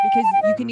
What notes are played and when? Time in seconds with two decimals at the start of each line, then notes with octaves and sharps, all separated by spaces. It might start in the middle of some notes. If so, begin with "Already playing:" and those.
Already playing: G5
0.23 A5
0.33 G5
0.42 D#5